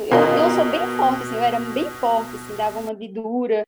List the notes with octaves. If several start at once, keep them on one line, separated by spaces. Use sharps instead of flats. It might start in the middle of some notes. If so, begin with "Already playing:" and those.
B2 F4 A#4 D#5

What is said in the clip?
Eu, eu sou bem forte, assim, eu era bem forte, assim, dava uma de dura